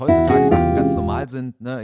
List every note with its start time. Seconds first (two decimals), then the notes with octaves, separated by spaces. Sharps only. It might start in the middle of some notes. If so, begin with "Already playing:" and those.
0.08 E2 E4 F#4
0.30 C3 E3 G#3 C#4 F#4 G#4
0.51 E2 F4 G4
0.72 C3 E3 G#3 C#4
0.95 E1